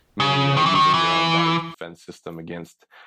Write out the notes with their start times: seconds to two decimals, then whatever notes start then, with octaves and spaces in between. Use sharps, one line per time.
0.20 C#3
0.57 D#3
0.66 E3
0.75 D#3
0.94 E3